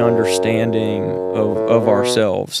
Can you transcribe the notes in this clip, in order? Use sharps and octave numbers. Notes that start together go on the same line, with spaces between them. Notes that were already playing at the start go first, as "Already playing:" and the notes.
Already playing: F#2
E2
F#2
A2
B2